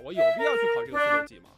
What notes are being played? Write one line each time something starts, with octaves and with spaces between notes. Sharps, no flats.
E5
A#4
D4